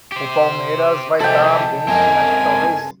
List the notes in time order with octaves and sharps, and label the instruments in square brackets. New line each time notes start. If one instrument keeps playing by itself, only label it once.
[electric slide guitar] G4 C5
[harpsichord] C3 F3 G#3 [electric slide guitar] E4 G4 [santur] A4 G5
[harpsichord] F#2 G#3 [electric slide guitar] C4 A#4 F5 [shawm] G#5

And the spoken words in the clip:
o Palmeiras vai estar bem, acho que talvez